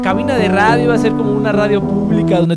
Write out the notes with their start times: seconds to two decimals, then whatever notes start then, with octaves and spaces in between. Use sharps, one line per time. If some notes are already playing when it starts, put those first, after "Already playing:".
Already playing: B3
0.10 G2
0.38 F#3
0.67 D3
0.95 B3
1.24 C#3
1.52 G3
1.82 E2
2.10 E3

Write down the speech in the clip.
cabina de radio iba a ser como una radio pública donde